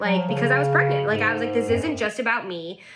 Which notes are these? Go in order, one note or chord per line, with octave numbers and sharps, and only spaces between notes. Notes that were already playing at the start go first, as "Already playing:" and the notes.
F#3
F3
C#3
G#2
F2
F#2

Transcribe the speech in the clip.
Like, because I was pregnant. Like, I was like, this isn't just about me.